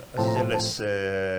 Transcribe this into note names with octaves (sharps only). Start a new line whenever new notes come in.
A2 F3 C4 A5
A#5
A5
A5